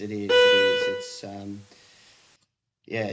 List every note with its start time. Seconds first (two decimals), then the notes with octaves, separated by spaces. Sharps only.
0.29 B4